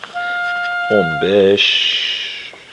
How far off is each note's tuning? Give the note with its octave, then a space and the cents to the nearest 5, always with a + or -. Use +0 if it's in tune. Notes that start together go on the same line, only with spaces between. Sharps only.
F5 +15